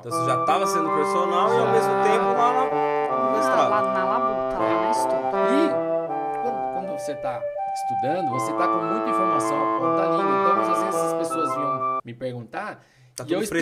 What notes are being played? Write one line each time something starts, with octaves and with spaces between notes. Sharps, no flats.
E3 D6
G3
G3 C6
A5
G5
D3
D3
C3 D6
A2 C6
A5
C3
E5
G5
G3 E5
E3
D3 G5
C3
D5
G5
A2 C6
D6
E6
D6
C6
E3 D6
G3
A2
E3
C3 E6
C6
D6
D6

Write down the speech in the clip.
Então você já tava sendo personal e ao Já. mesmo tempo lá na- no Na, mestrado. lá, na labuta, É. lá no estudo. E quando, quando você está estudando, você está com muita informação a ponto da língua. Então, às vezes, as pessoas vinham me perguntar Tá e eu fresco.